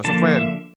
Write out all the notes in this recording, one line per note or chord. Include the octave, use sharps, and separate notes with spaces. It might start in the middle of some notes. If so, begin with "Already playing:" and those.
D3 F3 A#3 A5
E5